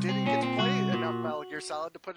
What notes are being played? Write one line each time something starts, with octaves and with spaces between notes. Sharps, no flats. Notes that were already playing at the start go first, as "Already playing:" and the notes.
Already playing: C2
C4
A#2 C#4
C4
C2 F#4
A#2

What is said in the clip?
didn't get to play enough Metal Gear Solid to put